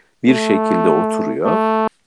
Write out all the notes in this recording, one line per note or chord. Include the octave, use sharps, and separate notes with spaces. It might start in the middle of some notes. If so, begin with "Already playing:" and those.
A3
A3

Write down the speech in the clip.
bir şekilde oturuyor.